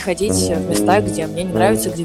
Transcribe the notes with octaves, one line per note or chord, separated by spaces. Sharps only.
F#2
G#2
A2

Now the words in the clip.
ходить в места, где мне не нравится, где